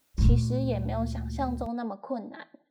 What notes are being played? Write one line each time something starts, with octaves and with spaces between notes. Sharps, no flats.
D2 A#2